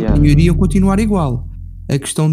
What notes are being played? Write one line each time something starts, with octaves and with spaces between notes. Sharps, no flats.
F1 E2 D3